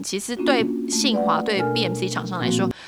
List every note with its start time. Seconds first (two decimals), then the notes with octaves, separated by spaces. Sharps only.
0.37 A#3 C#4 D4 F4 F#4
0.93 A3
1.12 B4 D5 F#5
1.56 B2 D4 A4 A#4 G#5 F6
2.39 A#2 F3 A#3 C4 F#4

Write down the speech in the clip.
其实对信华对 BMC 厂商来说，